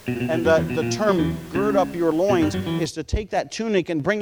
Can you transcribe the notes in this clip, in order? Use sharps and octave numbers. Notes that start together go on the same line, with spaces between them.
B2
A#2
B2
B2
F#2 F#3
E2 E3
B2
A#2
F#3
E2 E3
C#2 C#3
B2
G2 G3
F#2 F#3
E3